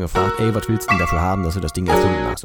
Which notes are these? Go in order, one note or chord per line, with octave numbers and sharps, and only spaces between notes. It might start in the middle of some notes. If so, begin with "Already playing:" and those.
F#4 A#4 E6
F5 C#6 D6 B6 E7
F#3 D4 G#4 A#4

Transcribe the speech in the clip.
gefragt, ey, was willst du denn dafür haben, dass du das Ding erfunden hast?